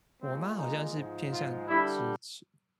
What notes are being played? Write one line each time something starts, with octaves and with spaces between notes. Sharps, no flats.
A#2 F3 G#3 C4
D#4
G#2 F3 G#3
F4
G2 D3 G3 E4